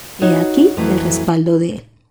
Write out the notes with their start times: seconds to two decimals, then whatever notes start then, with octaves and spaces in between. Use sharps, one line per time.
0.21 D#4 F#4 C#5
0.77 F2 E3 F#3 A3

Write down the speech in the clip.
He aquí el respaldo de Él.